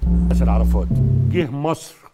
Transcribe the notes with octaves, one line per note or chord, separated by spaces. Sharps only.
B1 F3
G2 C3 A3